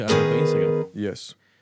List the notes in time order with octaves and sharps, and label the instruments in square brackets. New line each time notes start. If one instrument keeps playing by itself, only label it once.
[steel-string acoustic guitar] D#3 B3 G#4 A#4 B4